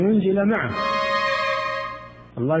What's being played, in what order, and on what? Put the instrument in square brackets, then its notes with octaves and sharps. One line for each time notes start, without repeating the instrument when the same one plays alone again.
[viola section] C#5 D#5 C6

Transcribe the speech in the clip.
أنزل معه. الله